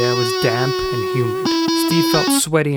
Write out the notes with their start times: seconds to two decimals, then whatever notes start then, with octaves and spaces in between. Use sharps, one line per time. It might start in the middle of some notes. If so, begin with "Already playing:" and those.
Already playing: F#4
1.46 E4
1.68 E4
1.91 E4
2.14 F#4
2.27 C#4